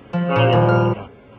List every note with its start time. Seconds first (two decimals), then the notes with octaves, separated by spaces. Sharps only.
0.13 F3
0.36 A#2
0.53 D#1
0.69 F6